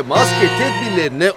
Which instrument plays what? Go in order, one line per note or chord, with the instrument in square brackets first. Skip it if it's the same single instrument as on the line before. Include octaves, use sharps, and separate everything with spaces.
[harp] A#2 [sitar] F3 [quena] F#4 [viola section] A#5